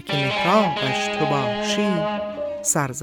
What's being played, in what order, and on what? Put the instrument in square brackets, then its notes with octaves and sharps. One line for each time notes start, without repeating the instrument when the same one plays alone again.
[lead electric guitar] G3 [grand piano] G5
[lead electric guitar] G#3
[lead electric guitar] G3 [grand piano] G#5
[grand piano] G#5
[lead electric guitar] G#3
[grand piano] G5
G5
D#5
D#5
D#5
D#5
D5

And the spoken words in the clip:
که محرابش تو باشی سرز